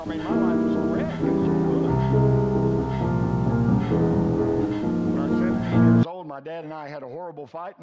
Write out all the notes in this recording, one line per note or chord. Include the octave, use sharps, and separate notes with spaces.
G#2
E3 G3 A#3 E4
G#2
E3 G3 A#3 E4
E2
C#3 E3 G3
E2
C#3 E3 G3
C2
C3 E3 G#3
C2
C3 E3 G#3
C2
A#2 F3 A#3
C2
A#2 F3 A#3
E1
E2 E3 G#3
E1
E2 E3 G#3
G#2
F3 A#3
G#2
F3 A#3
A#1
A#2 F3 A#3 E4